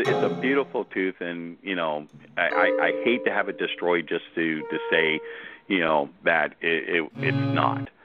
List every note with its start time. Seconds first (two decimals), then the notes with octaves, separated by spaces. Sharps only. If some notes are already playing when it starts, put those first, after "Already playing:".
0.05 D3 F3 C4 G#4 G5 C#6
2.50 D4 D#4 A4 A#4 C5 B5
4.60 A#4
7.14 A#2 C#3